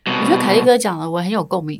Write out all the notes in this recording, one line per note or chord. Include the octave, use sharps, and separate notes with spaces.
C2 B2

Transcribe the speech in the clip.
我觉得凯利哥讲的我很有共鸣。